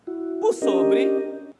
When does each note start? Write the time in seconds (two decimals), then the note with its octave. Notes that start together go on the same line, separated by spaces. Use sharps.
0.07 E4 F#4
0.62 C#4 D4 G4 A#4 D#5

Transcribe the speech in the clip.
por sobre